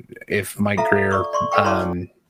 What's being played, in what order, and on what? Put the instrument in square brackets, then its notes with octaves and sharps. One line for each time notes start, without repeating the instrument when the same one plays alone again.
[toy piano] F4 A4 E5 F5 A#5
A4
D5 C#6 D#6
D5 C6 C#6
A4 D5 F5 G5 C#6
E4 C#5 D5 A5 C6 D6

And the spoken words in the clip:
if Mike Grier, um,